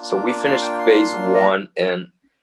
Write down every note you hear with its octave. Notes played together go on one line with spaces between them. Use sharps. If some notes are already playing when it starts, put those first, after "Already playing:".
Already playing: A#3 D4 F4
D6
D6
C6
G5
C6
A#5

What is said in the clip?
So we finished phase one in